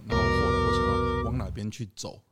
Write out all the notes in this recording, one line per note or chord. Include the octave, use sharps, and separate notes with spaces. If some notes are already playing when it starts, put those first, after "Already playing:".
C2 F2 B2 A#4 D6